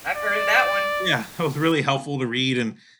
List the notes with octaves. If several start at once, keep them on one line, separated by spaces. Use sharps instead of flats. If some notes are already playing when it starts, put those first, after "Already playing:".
D5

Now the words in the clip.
I've heard of that one. Yeah, it was really helpful to read, and